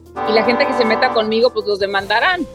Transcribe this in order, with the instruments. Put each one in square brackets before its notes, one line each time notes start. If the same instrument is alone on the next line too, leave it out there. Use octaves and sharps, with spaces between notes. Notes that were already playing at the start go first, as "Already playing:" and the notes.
[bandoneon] A#2 D3 B3 D4 G4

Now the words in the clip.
y la gente que se meta conmigo, pues los demandarán.